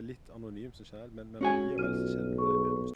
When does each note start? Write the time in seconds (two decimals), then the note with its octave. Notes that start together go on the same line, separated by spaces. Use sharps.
1.41 G#3 C#4 F#4 G#5
1.78 B1 F4 F6 D#7
2.38 G#4 C#6